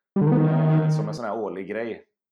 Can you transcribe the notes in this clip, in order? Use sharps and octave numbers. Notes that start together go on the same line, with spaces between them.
G3
D3
D#3
B3
D#3